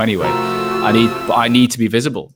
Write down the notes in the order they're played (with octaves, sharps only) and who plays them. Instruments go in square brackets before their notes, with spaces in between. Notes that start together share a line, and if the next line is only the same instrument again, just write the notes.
[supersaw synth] C3 F3 A3 [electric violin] F4 E6 [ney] F#4 [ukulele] A#4 A#5